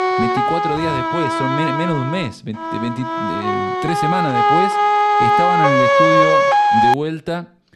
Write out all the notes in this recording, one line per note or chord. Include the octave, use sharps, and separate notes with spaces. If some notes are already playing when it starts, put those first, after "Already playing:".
Already playing: F#4
G#4
E4
E4
E4
F#4
G#4
G#4
G#4
C#5
G#5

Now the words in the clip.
24 días después, son men- menos de un mes, 20 20, eh, tres semanas después, estaban en el estudio de vuelta